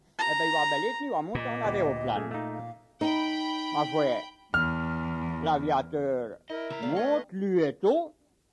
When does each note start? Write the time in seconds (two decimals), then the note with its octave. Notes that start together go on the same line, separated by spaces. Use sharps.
0.19 A#5
1.35 A#2 D#5
1.64 D2 B3 G4
2.16 A3 G#4 F5 G#5
2.31 A3 D#4 F5
2.53 F5
3.01 D#4 G5 B5
4.54 E2 F6
6.50 E4 A#4 D#5
6.70 C#3 E5 A#5
6.82 A3 D5 F5
6.96 B4 D#5 C#6 G#6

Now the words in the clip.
eh ben, il va baler, il va monter en aéroplane. Ma foi, l'aviateur monte, lui est tôt,